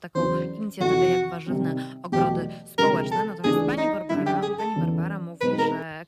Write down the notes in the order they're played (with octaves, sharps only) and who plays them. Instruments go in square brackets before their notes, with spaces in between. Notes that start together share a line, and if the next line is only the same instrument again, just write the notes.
[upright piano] E2 C#3 F#3 [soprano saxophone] C5
[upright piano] F2 C3 E3 [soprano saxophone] F#4
[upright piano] C3 D#3 G3 C4
[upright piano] E2 B2 F#3 A3 [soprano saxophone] G4
[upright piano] D2 C3 F3 G#3 [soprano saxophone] A#4
[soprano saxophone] A4
[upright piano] C#2 C#3 E3 A3 D4 [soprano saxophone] G#4
[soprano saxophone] D#4
[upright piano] F#2 D3 G3 [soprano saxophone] E4
[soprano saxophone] G4
G#4
A4
[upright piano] E2 C#3 E3
[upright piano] B2 G#3 C4 D#4 [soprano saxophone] B4
[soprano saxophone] A#4